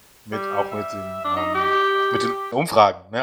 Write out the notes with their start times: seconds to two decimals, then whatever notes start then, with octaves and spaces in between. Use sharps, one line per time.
0.32 G3
0.72 E5
1.24 D4
1.36 D#4
1.55 G4